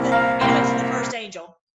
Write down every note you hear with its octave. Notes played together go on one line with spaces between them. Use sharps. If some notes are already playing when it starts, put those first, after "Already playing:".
Already playing: C2 C3 A#3
F5 A#5
C2 C3 A#3 G5 C6